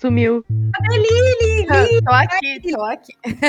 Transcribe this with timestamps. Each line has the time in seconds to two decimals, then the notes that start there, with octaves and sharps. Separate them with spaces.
0.09 G#2
0.49 A2
0.80 G#2
1.10 F#2
1.41 E2
1.70 F#2
1.91 A2
2.11 A2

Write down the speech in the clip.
Sumiu. Cadê a Lili? Lili? Tô aqui, tô aqui.